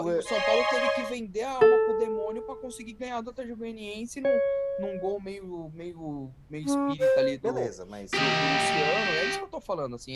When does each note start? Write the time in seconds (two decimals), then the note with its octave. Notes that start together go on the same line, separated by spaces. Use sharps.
0.23 C#5 D#5 G#5 C6
1.61 A4
4.25 C#5
6.64 C#4
6.99 C5
8.14 G4 D#5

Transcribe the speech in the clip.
O São Paulo teve que vender a alma pro demônio para conseguir ganhar do Atlético Goianiense num, num gol meio, meio, meio espírita ali do, Beleza, mas. do, do Luciano. É isso que eu tô falando, assim.